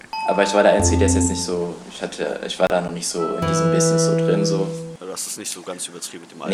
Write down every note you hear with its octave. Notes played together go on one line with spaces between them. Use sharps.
A5
F2
E5
E3